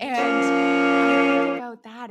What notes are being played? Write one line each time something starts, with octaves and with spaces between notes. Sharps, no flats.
F3 A#3 C#4